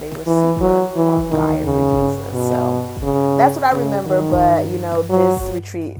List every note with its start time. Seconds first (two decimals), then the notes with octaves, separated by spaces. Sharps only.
0.27 E3
0.61 F#3
0.96 E3
1.31 D#3
1.65 C#3
2.33 B2
3.03 C#3
3.72 C#3
4.06 D#3
5.10 F#3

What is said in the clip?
they were super on fire for Jesus. So that's what I remember. But you know, this retreat